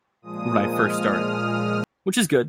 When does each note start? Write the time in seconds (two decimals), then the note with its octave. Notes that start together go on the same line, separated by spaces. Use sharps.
0.22 A#2 F3 G#3 D#6
0.72 F6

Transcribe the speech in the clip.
when I first started, which is good.